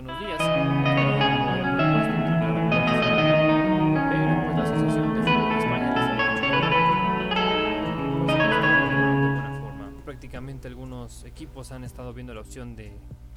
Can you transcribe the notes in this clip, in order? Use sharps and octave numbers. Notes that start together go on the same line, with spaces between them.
E4
E4
E3 D#5
C#3
B3
C#3 D#5
C#5
G#3
C#3 G#4
B2
F#3
C#4
D#3 E5
A3
E2
E3
A2
E3
B2 D#5
A3 D#5
E2 D#5
D#3 D#5
D#3
D#4
F#3
D#3
C#4
D#3
E2
E2
A3
D#3
A3
A3
E2
B4
A3
E4 A4
B2
C#4
A2 A4
A2
C#5
A2
C#3 C#5
B4
E3 A4
E3 B4
F#3
A3
F#3
G#4
G#3 A4
D#4
A2
E3
C#3
E3
D#4 D#5
C#5
A3
B4
D#3 C#5
C#3
C#3